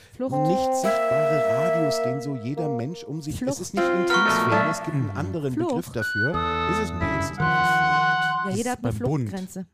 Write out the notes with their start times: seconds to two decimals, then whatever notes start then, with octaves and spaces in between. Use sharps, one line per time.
0.33 C4
0.84 A#3 E5
2.57 A#3
3.77 C4 F4
4.10 B3 A#4 C#6 F6
4.25 A#1 B2 A3
4.51 B1 D4 E5 A5
6.01 F#6
6.34 E2 A4 D#6
7.01 F#1 G2 C#4 E4 B6
7.40 D#3 F3 F#5 C6 F#6